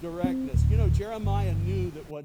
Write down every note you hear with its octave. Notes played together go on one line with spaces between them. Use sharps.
C4
D1
G1